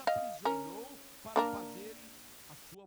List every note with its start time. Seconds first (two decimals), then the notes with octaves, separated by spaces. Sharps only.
0.07 D#5 F5
0.45 C#4 A#4
1.36 A#3 D4 A#4